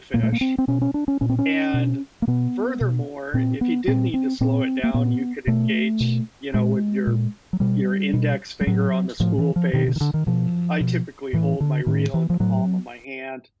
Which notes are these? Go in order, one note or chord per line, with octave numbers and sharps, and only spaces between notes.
A#2 A#3
A3
A#3
C4
C4
B2 C#4
C#4
D4
C#4
A#2 C#4
C4
C#4
B2
A#3
B2 B3
B2
A#2 C4
B3
A#2 C4
C4
A#2 C4
A#3
A#2 B3
B2 A3
B2
A#2 G#3
A#2
F#3
B2 G3
B2
G3
A2 F#3
A2 F3
E3
F3
B2 D#3
D3
D#3
D3
D#3
B2 F3
B2
A2 E3
D3
A2 D#3
E3
F3
A2 F#3